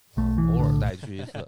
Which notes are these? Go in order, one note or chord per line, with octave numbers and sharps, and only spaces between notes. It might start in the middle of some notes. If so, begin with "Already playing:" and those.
B1 A3
E3
A2 D3